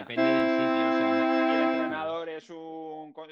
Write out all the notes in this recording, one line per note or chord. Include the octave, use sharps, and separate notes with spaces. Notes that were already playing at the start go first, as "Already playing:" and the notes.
C4 E4